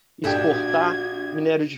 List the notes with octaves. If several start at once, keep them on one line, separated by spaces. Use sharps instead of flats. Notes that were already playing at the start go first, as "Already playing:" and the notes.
A#1 D4 F#4 G4 A4 G5 G#6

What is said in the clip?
exportar minério de